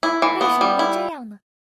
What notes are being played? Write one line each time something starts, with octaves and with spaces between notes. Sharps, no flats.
E4
E3
B3
G3
E4